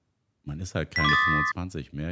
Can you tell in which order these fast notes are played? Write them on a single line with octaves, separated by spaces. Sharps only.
B6 C6 D6 A6 D#6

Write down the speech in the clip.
man ist halt keine 25 mehr.